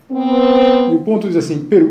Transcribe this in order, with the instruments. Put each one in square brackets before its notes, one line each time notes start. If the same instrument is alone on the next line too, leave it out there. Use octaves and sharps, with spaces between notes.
[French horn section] B3 C4